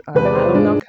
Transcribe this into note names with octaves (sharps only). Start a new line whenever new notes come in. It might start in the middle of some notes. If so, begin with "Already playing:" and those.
E2 C3 G#3 B4
D5
C5
F4
G#2 G#3 D4